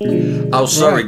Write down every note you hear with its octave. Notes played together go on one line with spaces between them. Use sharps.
B2 D3 F3 G#3 D4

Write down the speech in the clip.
Oh, sorry, Right.